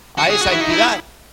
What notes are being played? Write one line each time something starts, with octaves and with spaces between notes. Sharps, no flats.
F#4
G#4
F#4
E4
D#4
E4